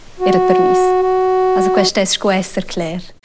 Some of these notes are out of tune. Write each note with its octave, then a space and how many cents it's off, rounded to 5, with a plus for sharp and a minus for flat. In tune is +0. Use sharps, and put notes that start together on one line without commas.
F#4 -5
F#4 +10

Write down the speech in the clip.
Era permesso. Also questo è essere chiaro.